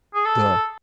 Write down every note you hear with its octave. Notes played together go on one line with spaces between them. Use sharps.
G#4
A4